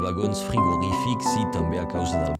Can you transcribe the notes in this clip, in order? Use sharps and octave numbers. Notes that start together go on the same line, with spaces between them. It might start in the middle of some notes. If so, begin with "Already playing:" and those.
Already playing: B3 D6
G3
C3 C6
C3 B5
B3 A5
G3
C3 F#5
E5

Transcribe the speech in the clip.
vagons frigorífics i també a causa del